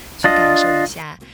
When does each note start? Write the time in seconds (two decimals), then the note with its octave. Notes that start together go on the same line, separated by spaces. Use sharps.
0.24 D4 F4 D#5